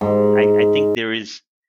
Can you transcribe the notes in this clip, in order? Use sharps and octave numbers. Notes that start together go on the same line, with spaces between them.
G#2